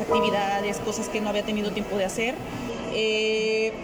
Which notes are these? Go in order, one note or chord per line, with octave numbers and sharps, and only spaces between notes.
A#4 D#5 B5 D#6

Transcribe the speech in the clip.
actividades, cosas que no había tenido tiempo de hacer. Eh,